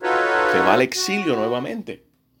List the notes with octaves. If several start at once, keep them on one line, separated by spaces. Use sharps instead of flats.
D#4 F4 F#4 A4 B4 C#5
F#4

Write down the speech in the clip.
Se va al exilio nuevamente.